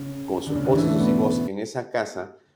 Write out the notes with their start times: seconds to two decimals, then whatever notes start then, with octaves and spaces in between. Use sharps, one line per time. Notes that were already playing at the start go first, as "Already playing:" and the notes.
Already playing: C#3
0.47 D3
0.56 C#3
0.65 D3
0.74 E3
0.82 A3
1.00 B3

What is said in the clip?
con su esposa y sus hijos en esa casa,